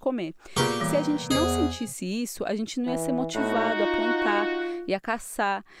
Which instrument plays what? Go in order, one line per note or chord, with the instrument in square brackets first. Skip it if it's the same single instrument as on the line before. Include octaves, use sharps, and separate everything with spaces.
[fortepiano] A#2 B3 A#4 [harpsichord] G4 C#6 [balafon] G#4
[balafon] E3 G3
[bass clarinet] E2 [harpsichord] G#4 [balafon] C5 D#5
[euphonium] E3
[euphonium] A2 [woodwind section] D#4 F#4
[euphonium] F4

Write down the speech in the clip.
comer. Se a gente não sentisse isso, a gente não ia ser motivado a plantar, ia caçar.